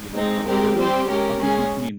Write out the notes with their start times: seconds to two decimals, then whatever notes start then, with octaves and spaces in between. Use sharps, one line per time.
0.15 G#3 C4 D#4
0.46 G#3 C4 G4 A#4
0.77 G3 C4 G4 C5
1.07 G#3 C#4 G4 A#4
1.39 G#3 C#4 G#4